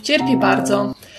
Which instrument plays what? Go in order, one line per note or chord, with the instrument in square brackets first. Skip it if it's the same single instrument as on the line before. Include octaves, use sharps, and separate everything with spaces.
[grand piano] C3 [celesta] F#5 A#5
[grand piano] C3 [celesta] C#5 F5
[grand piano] C3 [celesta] C5 D#5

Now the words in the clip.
Cierpię bardzo.